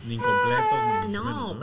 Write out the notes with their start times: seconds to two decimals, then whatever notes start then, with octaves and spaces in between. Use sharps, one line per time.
0.21 B4
0.58 A4